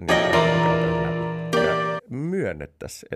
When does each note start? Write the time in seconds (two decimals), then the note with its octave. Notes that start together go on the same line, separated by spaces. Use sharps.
0.09 A2 F3 F#3 A#3 G4 D5 D#5 G#5
0.33 E2 A#2 D4 E4 F4 A#4 D5
1.53 A#3 G4 D5